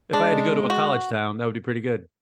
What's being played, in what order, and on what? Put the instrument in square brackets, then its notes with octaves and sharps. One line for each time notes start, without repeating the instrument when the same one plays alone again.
[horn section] G#3 [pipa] D4
[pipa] F#4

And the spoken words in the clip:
If I had to go to a college town, that would be pretty good.